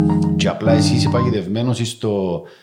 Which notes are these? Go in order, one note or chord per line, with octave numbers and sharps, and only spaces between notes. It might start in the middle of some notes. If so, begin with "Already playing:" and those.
Already playing: F2 D#3 G#3 D#4
A#5
A#5
G2 D#3 G3 D4
A#5
C6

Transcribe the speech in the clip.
Και απλά εσύ είσαι παγιδευμένος στο